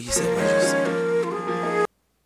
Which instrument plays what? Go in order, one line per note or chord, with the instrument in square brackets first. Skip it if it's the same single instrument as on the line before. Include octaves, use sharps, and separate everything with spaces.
[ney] C#5
[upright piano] F3 A#3
[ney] A#4
[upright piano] D#3 G#3 [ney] C#5
[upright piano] C#4 F4
[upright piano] F3 A#3 [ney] A#4
[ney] F4
[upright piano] F3 [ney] G#4
[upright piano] F3 A#3
A#3 D#4